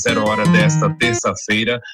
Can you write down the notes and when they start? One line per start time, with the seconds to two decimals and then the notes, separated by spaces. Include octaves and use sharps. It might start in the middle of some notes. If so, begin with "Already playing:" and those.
0.08 C#4
0.26 B4
0.45 F3
0.60 D#3
1.03 F4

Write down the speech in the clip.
hora desta terça-feira,